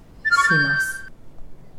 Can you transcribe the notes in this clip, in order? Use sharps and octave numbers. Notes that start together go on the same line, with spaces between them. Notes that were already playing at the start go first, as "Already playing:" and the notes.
A6
F6
C#6
A6
G6